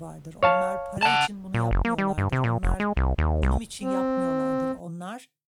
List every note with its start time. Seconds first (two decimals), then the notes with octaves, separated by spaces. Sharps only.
0.43 C#5 F5 A5
1.03 F#5 A5
1.54 A#2
1.71 F#1
1.85 A#3
1.98 G3
2.18 G2
2.32 C3
2.44 A#2
2.63 F1
2.80 G#3
2.97 C2
3.18 D#2
3.43 C2
3.82 C4